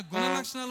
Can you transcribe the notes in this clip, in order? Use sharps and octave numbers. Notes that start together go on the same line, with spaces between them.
F#3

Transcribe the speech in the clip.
గుణలక్షణాలు